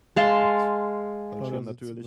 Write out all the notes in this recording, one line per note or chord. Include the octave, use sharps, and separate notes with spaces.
G#3 F5 A5 C6